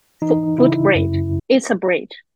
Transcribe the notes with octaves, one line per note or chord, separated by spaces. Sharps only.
E3 D#4
C#3 E4
F#2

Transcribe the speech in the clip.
Foot, foot bridge. It's a bridge.